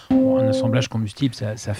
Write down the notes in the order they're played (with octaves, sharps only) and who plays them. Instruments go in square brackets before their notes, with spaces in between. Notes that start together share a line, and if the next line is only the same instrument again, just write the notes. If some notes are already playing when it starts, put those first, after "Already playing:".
[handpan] C4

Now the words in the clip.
Bon, un assemblage combustible, ça, ça fait.